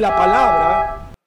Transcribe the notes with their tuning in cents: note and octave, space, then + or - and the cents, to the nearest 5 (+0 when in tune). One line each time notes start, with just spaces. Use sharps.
G4 +0 E5 +0 G#5 +0